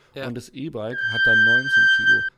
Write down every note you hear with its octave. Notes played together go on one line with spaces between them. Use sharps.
G6